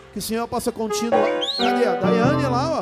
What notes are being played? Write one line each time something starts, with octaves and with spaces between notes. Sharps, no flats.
G#4
D#4 F4 B4 C#5 G5
G3 B3
F#3 D4 A4 D5
F1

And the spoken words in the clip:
Que o Senhor possa continuar. Cadê a Daiane lá,